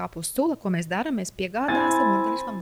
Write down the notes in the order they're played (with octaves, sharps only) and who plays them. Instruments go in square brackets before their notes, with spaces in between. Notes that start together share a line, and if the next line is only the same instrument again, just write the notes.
[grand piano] C4 G#5 A6 [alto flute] E4